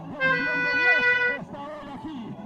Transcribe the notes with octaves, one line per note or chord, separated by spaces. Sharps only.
C5
B4